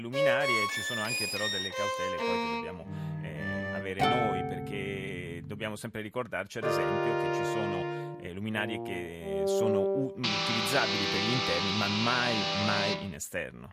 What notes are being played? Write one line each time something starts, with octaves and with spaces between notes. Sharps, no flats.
C#5
C#6
A6
D#7
A#6
C5
A#3
G2 D#3
G2 D5
G1 D2 C3 A4 F#5 G5
D3 D4 F4 G4 A#4 D#5
A#2
G3
E3 G3